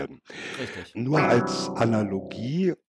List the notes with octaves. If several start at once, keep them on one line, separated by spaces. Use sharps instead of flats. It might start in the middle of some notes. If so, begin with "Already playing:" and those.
C2 G2 E3 F#3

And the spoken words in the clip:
werden. Richtig. Nur als Analogie,